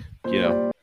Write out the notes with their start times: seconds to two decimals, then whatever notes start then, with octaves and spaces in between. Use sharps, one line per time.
0.24 A#2 C5
0.43 G3 D5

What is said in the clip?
you know,